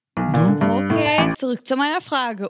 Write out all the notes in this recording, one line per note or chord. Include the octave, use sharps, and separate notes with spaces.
B1
A#2
D3
G2
A2
A5
A1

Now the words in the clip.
Und du? Okay, zurück zu meiner Frage.